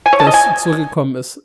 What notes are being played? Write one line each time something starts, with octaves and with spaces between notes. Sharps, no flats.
G#5
C#5
A5
D#5
G#5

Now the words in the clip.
das zurückgekommen ist.